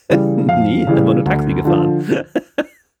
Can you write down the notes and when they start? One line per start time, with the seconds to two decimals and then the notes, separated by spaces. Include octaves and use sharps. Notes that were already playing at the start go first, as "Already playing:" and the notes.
0.10 C#3 E3 G3
0.48 F2 F5
0.87 C#3 E3 G3
1.26 D2
1.65 D3 F3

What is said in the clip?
nee, einfach nur Taxi gefahren.